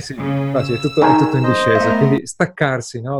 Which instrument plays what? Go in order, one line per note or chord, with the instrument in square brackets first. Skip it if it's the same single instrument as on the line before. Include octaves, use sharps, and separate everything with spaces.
[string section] C#3
E6
[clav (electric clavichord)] D#3 D#4 G#4
[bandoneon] C5 D#5
[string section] A3 B3 A#4 [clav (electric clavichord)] E5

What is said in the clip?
scusa, sì, facile, è, tutto, è tutto in discesa, quindi staccarsi no?